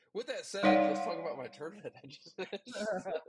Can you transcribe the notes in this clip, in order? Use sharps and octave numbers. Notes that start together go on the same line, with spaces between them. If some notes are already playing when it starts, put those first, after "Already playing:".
G3 D#4 C#5 D5 F5 F#5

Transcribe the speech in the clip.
With that said, let's talk about my tournament I just